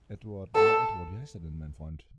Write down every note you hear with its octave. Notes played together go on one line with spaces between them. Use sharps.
A4